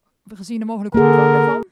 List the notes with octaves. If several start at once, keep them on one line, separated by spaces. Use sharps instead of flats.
D3 A#3 G#4 A#4